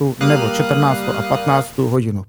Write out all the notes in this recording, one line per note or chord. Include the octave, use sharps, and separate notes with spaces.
G3 A#3 F5 D#6 F#6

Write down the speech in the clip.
nebo 14 a 15 hodinu.